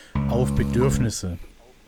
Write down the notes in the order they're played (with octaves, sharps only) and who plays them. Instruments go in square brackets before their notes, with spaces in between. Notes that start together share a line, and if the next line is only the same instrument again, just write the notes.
[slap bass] C#2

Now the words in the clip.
auf Bedürfnisse.